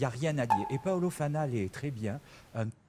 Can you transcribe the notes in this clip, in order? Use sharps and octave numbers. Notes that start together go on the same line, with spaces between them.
G#5 A5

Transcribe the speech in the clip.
n'y a rien à dire. Et Paolo Fanale est très bien. Un